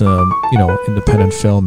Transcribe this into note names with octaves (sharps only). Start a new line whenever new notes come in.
D6
D6
C#6
A5
F#5
B4
G#4
A4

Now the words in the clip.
a you know independent film